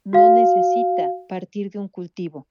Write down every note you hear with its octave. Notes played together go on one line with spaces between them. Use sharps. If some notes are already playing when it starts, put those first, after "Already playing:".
F#4 F5